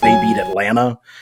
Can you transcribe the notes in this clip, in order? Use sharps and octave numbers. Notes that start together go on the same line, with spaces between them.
F#3 G#5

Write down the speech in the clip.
They beat Atlanta,